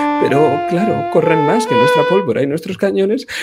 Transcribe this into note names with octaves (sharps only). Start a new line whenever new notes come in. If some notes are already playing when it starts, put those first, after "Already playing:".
Already playing: D4
F4
F4
A4
B4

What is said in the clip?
pero claro, corren más que nuestra pólvora y nuestros cañones.